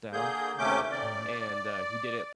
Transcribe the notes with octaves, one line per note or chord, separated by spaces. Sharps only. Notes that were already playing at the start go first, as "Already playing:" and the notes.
D3 A#3 G#4 G6
D#2 C3 A3 C#4 D6 G6
D5